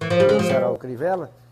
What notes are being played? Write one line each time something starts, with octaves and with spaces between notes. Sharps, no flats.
E3
F3
G3
G#3
F3
G3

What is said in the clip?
que não será o Crivella,